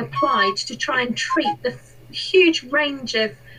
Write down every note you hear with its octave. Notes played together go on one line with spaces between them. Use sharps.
C#6
C6
G#5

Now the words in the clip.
applied to try and treat the huge range of